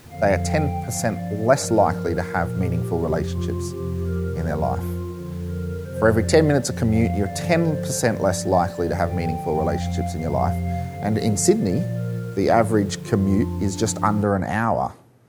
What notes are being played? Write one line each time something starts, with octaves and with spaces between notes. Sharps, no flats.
F2 D3 F3 F5
G5
G2 F3 F5
D5
G2 F3 A#4
A#2 F3
G4
F2 C3 F3
F4
F2 C3 F3 G4
A#4
F2 F3 A#4
F4
F2 D3 F3
A#4
F2 C3 F3 C5
D5
F2 F3
F5
G2 D3 F3 D5
C5
G2 F3 D5
G2 D3 F3
G5
F2 F3 G5
F5
F2 C3 F3 F5
F5
G2 D3 F3
A#2 F3 D5
A#4
G2 D3 F3
F2 F3 F4
D4
G2 F3